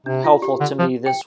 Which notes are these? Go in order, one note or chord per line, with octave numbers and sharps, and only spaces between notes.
C3 D4
F4
G4
D3
F3
G5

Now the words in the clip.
helpful to me this